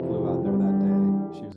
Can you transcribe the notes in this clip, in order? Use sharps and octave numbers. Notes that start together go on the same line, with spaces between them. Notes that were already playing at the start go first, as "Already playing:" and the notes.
Already playing: F2 C3 E3
E2 D3 G3